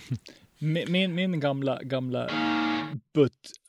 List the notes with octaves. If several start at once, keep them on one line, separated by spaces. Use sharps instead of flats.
D#3 G#3 A#3 C#4 D#4